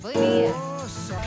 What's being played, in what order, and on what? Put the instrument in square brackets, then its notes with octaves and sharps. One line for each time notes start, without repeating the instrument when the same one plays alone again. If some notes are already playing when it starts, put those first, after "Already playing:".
[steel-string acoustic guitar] A2 F#3 A#3 D#4 A#4